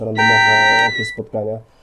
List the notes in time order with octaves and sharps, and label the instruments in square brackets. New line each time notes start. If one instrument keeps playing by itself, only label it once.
[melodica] G5 A#5 [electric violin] B6